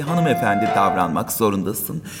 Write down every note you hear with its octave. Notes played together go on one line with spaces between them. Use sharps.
F3 F5
A2 A3 F#5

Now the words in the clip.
hanımefendi davranmak zorundasın.